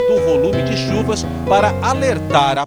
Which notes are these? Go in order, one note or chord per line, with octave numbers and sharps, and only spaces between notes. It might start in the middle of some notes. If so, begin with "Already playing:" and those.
Already playing: B4
E2
C3
E2
C#3
B4
F#2 C5
D#3
C#3 C#5